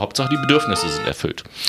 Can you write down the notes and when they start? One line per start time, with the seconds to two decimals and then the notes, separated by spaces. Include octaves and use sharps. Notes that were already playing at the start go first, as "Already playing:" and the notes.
0.18 F5 D#6
0.73 A4 A#5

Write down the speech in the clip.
Hauptsache die Bedürfnisse sind erfüllt.